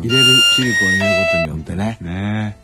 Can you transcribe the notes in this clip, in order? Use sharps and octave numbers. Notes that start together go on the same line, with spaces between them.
F6
A#6
E5